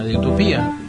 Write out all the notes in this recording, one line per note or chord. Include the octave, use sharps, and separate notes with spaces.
E2 E3 G3